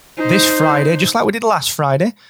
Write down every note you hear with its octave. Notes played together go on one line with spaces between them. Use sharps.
D#4 C5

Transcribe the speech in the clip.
this Friday, just like we did last Friday,